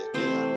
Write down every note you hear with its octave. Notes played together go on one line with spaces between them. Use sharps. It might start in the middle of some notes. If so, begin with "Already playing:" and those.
Already playing: G4 A4
C3 E3 A3 C4 C5